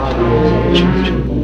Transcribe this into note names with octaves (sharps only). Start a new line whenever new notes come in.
F3
F#3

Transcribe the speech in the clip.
也全身于红